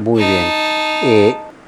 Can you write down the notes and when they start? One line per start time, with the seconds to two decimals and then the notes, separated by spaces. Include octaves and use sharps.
0.17 D#4 A5